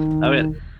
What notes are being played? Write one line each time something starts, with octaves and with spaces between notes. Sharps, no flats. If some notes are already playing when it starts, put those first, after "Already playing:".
Already playing: D#3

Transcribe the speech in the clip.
A ver,